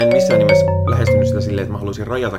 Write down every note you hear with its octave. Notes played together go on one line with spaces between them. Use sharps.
D5
F#3 C#5
D#3 C5
F#2 C#5
F#2
B2
A#3 C5